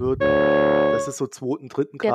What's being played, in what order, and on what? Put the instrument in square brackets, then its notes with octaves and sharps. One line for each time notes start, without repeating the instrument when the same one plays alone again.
[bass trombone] D2 [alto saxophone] C#5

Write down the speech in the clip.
wird, das ist so zweiten, dritten genau.